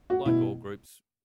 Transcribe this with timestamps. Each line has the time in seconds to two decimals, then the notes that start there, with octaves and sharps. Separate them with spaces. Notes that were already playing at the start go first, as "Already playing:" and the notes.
0.10 F#4
0.25 B2 E4